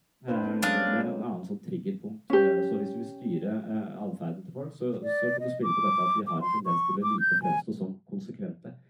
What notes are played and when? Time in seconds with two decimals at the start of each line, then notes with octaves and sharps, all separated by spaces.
0.28 D4 B4 C5
0.43 A3 A#3 C4
0.62 F#3 G#3 C#4 D4 F5 D#6
0.87 G#3 A#3 C4
2.30 C#4 G4
5.03 D5
5.40 D#5
5.63 D6
6.27 D6
6.41 C6
6.66 C#6
7.03 D6
7.20 G6
7.43 G#5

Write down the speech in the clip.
Det er en annen sånn triggerpunkt. Så hvis du vil styre atferden til folk, så, så, kan du spille på dette at vi har en tendens til å like å fremstå som konsekvente.